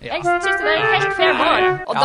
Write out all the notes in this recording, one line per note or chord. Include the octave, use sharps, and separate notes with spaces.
F4
G4
G#4
A4
G4
F#4
D#4
F#4